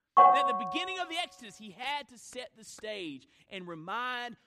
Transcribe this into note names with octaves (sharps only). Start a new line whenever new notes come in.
C#5 F#5 C#6